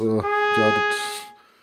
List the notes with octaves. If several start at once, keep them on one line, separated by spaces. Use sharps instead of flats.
G#4